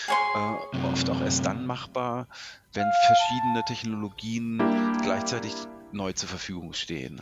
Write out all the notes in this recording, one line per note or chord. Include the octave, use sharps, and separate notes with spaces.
G#4 C#5 C6
F#2 C3
F5
A5
G3 A#3 D4 E4 G4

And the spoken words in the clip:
äh, oft auch erst dann machbar, wenn verschiedene Technologien gleichzeitig neu zur Verfügung stehen.